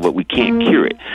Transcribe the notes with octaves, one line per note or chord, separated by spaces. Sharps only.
A#3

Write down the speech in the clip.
but we can't cure it.